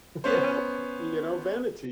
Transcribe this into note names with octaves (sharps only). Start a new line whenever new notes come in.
B3 C#4 C5